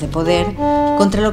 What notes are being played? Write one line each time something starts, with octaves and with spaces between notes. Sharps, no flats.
G#4
D4